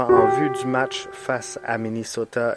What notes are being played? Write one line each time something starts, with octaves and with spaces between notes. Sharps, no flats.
F#4
G4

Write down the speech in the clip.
en vue du match face à Minnesota